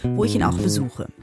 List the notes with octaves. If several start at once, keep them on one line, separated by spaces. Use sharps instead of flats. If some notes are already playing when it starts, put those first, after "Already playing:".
B2
G#2
F2
G#2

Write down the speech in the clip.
wo ich ihn auch besuche.